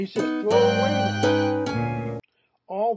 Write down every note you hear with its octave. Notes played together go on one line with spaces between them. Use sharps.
B3 D#4
G#2 F#3 C4 D5 G5 F#6
C#4 D#4 B4
D2 A#2 C#4 G#5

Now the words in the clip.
he says, throw away now all